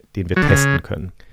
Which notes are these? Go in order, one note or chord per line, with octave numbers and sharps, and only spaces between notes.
F#3
D3
C#3